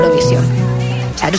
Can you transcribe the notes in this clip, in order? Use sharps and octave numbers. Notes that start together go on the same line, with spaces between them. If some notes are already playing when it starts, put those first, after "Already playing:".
Already playing: E2 A3 B4
B2
F#3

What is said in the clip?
Eurovisión. Saps?